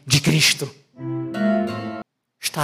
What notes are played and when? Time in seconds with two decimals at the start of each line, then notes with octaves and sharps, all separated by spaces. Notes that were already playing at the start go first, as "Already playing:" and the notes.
0.97 C3 E4
1.34 G#3 A#3 F4 F#4 E5 F5
1.67 A2 A3 C4 F5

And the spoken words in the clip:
de Cristo. Está